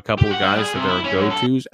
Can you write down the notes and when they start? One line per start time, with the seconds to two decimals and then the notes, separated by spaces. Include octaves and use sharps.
0.18 G4
0.31 F#5
0.43 G3
0.57 G#4
0.74 C3
0.88 E4
1.04 C#4
1.16 F#2
1.31 A4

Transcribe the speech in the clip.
couple of guys that they're go tos.